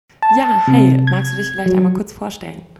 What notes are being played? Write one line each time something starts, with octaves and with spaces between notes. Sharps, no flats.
A5
C3
G#6
F#3